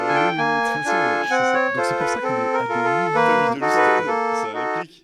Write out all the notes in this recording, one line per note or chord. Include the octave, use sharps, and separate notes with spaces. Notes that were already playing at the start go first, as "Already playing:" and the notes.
Already playing: D4 F4 A4
G#5
G5
A#3 G#5
D4 F4 A4
C4 F#5
C#5
F4 A4 C5
B4
C4 A4
A#4
F4 A4
A4
A#3 B4
D#4 F#4 A4
B4
A#3 A4
D#4 F#4 A4